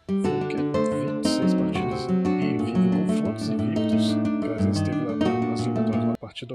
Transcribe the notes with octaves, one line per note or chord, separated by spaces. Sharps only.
G3
D3 F#4 A4
D4
D3
A3 A4 C5
D3
D4
C4 D#4
F#3
D2
C3 F#4
C4
F#3
D4 F#4
A3
A#2
F#3
D4
A3
A2
D4
A2
A3 D#4
A2
D4
D4
A3
G2
D#3
D4
A3
D#4
A#2 F#4
D4
A#2
A3
A#2